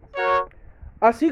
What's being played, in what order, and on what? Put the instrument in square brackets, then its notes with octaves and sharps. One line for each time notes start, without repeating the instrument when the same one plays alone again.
[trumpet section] F#4 A#4 C#5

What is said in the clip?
Así